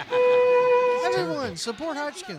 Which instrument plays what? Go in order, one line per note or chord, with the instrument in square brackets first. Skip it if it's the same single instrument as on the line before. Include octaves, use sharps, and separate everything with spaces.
[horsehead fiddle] B4